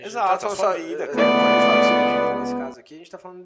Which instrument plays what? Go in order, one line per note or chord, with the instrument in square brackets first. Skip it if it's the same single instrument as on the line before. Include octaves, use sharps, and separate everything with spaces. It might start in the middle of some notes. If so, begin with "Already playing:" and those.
[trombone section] C#2 B3 [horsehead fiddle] A3 D5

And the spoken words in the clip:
Não Exato, tá sua vida, eh, cara. Quando a gente fala de seguro de vida nesse caso aqui, a gente tá falando